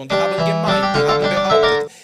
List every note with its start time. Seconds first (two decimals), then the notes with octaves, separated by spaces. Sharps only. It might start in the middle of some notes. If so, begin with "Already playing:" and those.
0.10 G3 D4
0.38 E3
0.67 G3 D4 A4
0.83 G4
0.94 D3 F4
1.08 F4 A4
1.22 G3 D4
1.37 D5
1.50 D3 E5
1.63 A#4 D5